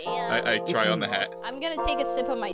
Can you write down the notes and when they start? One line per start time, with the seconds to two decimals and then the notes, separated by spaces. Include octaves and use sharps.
0.06 F3 G#3 F4 A#4
1.77 A#3 F4 C5 F5